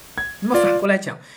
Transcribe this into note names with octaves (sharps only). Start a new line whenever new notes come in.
G#6
F4 D5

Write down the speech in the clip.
那么反过来讲，